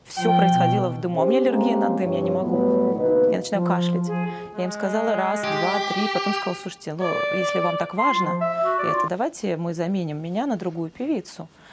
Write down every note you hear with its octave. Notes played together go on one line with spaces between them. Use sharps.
F3 G5
B2
C#4 G4 G#4 C5
G#3 A#3 C4 C#4 G4 A#4
G2 C3 E3 C#5
A2 F#3 G3 A3 B3
D2 B2 E3 A#3 D#4 B4
F3
F3 G#4
G#3
G4
D5
C6
F4
F3
E5
F#4
D5
F4